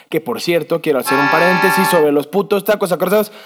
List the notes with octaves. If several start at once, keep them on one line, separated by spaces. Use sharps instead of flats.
G3 C#4 A5